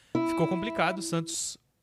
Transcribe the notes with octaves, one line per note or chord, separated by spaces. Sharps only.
E4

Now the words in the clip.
Ficou complicado. O Santos,